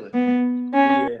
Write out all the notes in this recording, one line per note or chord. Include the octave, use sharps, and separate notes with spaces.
B3
C#4